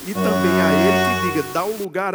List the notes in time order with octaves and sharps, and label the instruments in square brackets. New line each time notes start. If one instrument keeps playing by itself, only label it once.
[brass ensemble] F#2 [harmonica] F#4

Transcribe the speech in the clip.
e também a ele te diga: dá o lugar